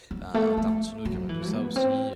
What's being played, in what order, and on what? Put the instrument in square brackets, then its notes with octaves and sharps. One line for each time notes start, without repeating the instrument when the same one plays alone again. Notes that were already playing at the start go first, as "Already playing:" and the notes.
[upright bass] F#3
A3
A3
F#3
E3
B3
C4